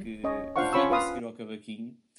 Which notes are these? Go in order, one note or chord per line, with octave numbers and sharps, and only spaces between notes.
C#4 C#5 D#5
D4 F4 C5 F5 F#5 C#6
C#4 F4 C#5 B5 C#6 E6
F4 B4 F5 D#6